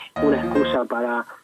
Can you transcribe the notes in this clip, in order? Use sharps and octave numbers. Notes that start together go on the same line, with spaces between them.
D#2 D#5
F3
C5